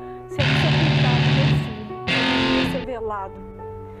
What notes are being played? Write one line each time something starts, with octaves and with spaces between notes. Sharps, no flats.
D2 C3
C3 F3